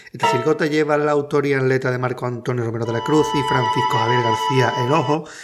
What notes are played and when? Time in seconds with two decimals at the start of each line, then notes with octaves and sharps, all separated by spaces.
0.23 A4 E5 A#5
2.91 A4 B5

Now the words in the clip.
Esta chirigota lleva la autoría en letra de Marco Antonio Romero de la Cruz y Francisco Javier García El Ojo